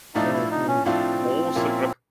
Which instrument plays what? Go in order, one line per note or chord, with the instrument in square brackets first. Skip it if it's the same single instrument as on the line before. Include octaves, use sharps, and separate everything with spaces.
[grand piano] A2 F3 A3 D4 F4 [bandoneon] D#4
[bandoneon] E4
D#4
C#4
[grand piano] A2 F3 A3 D4 F4 [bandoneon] C4
[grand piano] A#2 F3 A#3 C#4 E4